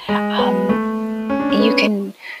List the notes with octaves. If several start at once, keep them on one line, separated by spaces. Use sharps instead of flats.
G#3
B3
A3
C#4
D4
C#4
B3